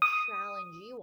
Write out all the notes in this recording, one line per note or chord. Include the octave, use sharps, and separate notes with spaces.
D#6